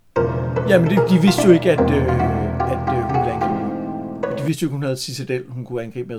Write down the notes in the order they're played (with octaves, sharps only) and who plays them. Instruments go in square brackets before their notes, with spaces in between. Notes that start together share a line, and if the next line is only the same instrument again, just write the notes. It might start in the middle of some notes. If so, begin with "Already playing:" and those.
[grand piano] E1 E2 C#3 F3 [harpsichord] A#4 C5
[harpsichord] A4 B4
A4
G#4 A#4
F4
D4 E4
[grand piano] E1 E2 C3 F3 G#3 [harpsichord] A#3 C4
[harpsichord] F4
E4 F#4
F4 G4
F4 G4
G4
F#4 G#4
[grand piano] G#2 E3 A3 C4 [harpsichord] F4 G4
[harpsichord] B4 C#5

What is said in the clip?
Ja, men de, de vidste jo ikke, at, øh, at øh, hun ville angribe endnu. At de vidste jo ikke, hun havde et citadel, hun kunne angribe med.